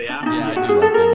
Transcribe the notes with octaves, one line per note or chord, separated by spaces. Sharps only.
D4
D4
D#4
E4
F#4
G#4
A4
A#4